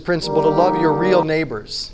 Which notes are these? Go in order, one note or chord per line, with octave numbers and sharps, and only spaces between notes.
D3 G3 A#3 D#4 A#4